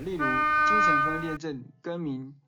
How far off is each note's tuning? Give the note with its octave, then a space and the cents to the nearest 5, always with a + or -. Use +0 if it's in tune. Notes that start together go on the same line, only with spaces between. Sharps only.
D#4 -40